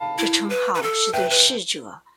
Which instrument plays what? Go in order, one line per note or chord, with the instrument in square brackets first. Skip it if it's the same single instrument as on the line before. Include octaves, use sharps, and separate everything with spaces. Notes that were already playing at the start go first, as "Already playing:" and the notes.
Already playing: [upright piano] F5 A5 B5
[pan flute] E4
B4
B4
A4
[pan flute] B4 [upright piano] E5 G5
[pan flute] B4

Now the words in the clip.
这称号是对逝者